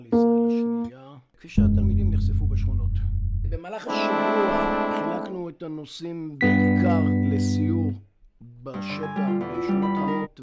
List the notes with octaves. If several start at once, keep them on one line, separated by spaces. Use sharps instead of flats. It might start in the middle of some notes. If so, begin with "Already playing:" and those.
A#3
E1 F#2 G#3
G#3 A3 C4 D4 E4
G2 B3 B6
G2
D3
G#5
G3
F4
E2
E4
G3
B5
D#3
A#4